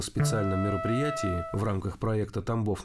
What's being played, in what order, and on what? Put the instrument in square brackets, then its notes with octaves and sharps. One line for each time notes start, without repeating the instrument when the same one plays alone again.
[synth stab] D3 [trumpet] E5